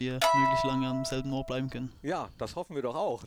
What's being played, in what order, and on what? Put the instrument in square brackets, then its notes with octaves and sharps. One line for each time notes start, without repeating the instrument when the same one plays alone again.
[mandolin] E5 B5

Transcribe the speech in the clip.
wir möglichst lange am selben Ort bleiben können. Ja, das hoffen wir doch auch.